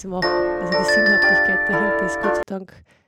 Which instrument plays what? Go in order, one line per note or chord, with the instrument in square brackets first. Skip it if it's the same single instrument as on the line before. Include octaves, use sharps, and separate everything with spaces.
[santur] F3 A3 D4 F4 [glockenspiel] A#6
[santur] D4 A4 D5 [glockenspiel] A#6
[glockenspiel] A6
A6
[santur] D4 G4 D5 F5 [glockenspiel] A6
[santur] E4 A4 D5 F5
A3 D4 F4